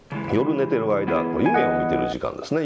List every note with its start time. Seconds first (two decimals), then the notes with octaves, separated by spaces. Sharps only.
0.12 C#3 E3 G#3
1.07 E3 B3 E4 G#4
1.46 G#5
1.54 D#5 F#5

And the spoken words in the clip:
夜寝てる間、夢を見てる時間ですね。